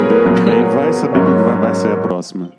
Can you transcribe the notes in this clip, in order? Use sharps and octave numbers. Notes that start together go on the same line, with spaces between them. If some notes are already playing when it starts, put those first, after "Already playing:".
Already playing: A#2 F#3 B3 G#4 A#4 B4 C#5
A#2 F#3 B3
G#2 F#3 A#3 C#4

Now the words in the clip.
Entendeu? E aí vai saber quando vai, vai sair a próxima.